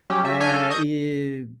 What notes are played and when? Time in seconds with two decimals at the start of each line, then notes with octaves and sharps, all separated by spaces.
0.10 F#3 C#4 G4
0.25 E5
0.40 D4 C#5 G#5 F6 G6
0.54 A4
0.70 D#5 C#6 D#6 G6